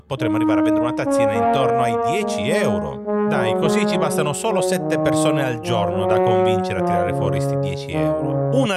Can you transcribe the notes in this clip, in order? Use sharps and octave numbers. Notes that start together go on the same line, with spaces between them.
D#4
C#4
A#3
A#3
A#3
G#3
G#3
G#3
F#3
G#3
F#3
F#3
D#3
F3
F#3
F3
C#3
D#3
C#3